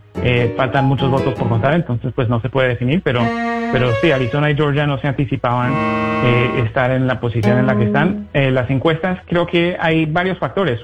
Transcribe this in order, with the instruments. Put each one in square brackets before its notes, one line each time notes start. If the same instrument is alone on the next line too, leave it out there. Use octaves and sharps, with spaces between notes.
[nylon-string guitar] F2 C3 G3 E4 A4
D4 F#4 G#4 A#4 D5
G#5
F2 E3 F3 G#5
E4 G#4 B4 C5 E5
D2 C3 E3 F#3
[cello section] A#3
C#5
[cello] A2 D#3
[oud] G#3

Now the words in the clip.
Eh, faltan muchos votos por contar, entonces pues no se puede definir, pero, pero sí, Arizona y Georgia no se anticipaban eh, estar en la posición en la que están. Eh, las encuestas, creo que hay varios factores.